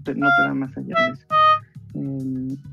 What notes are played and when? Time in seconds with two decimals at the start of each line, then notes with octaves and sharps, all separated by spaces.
0.22 F5
0.95 E5
1.31 D#5